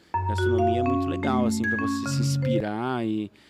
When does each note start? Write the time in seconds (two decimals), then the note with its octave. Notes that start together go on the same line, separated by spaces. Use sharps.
0.14 F#2
0.38 F#4
0.58 F5
0.86 C#4
1.23 A3
1.64 G#6
1.78 C#4
2.06 C#3
2.42 C5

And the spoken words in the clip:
gastronomia é muito legal, assim, para você se inspirar e